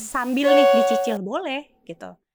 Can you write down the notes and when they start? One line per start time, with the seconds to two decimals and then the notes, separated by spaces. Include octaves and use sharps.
0.45 C#5 F#5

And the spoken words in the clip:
sambil nih dicicil boleh gitu.